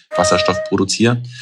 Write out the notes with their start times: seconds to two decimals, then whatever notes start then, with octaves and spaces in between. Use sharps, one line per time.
0.12 D#5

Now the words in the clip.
Wasserstoff produziere,